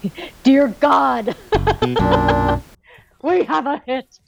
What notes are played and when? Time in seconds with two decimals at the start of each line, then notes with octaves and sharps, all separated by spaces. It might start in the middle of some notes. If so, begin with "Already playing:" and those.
1.54 F#1
1.82 B2
1.99 B1 F#2 A#2 D4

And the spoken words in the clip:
dear God. we have a hit.